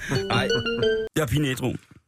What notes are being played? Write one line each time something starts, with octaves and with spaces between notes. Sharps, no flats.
G3 F#6
G3 F6
A#3 F#6
A#3 F6
A3 G6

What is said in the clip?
nej, jeg er pine.